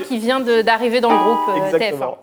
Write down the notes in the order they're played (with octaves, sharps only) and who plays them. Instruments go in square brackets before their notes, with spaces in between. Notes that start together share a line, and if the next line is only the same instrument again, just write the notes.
[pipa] D#4 G4 G#4 [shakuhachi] B5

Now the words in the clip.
qui vient d'arriver dans le groupe euh, TF1. Exactement.